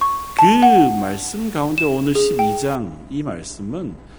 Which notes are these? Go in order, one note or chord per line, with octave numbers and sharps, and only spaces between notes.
C#6
A5
F#5
E7
G#4
G5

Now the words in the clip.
그 말씀 가운데 오늘 12장 이 말씀은